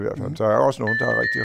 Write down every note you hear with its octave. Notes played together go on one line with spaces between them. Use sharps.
A6
A6
A#6